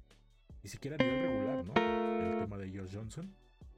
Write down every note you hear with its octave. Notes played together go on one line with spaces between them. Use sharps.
C4
A3 F4 A#4